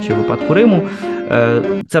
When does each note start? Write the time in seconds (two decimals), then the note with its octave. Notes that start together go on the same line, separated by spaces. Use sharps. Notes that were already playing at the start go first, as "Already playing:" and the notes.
Already playing: G#3
0.10 F4
0.41 D4
0.72 G3
1.02 F4
1.33 D4
1.64 G3